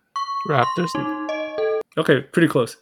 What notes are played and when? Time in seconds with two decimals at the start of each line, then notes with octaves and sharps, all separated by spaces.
0.16 C#6
0.63 C6
0.95 D#4
1.29 D#5
1.58 A4